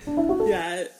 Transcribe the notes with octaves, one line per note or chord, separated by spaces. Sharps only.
D4
E4
F#4
A4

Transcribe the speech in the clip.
yeah.